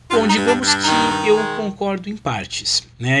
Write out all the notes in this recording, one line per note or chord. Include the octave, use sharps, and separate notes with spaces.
G2 F4
D#4
G2
D4
G2
D4
D#3 D#4
D#3
G#3